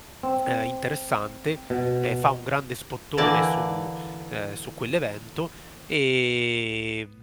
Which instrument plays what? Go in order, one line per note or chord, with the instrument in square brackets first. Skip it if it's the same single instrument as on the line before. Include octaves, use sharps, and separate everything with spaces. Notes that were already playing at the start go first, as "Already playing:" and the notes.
[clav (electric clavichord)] C4
B2
[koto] D3 E3 A#3 D5 A5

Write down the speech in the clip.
eh, interessante, eh, fa un grande spottone su, eh, su quell'evento e...